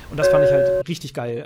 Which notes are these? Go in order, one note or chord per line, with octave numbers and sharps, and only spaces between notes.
F#4 C#5